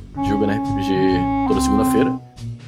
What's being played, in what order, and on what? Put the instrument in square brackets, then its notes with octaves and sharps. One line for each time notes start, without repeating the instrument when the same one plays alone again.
[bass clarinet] C#4
C4